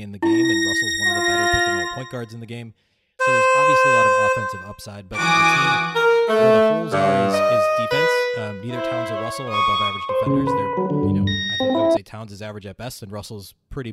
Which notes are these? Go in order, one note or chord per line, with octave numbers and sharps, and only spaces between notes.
E4 A#6
F4
C5
E3 F#4 G#5 D6 D#6
A#4
A3
G2
D#5
B4
E4 C5
C#5
C#6 D#6
C5
C#3
B4
F#3
D3
G2
A#6
C4
E4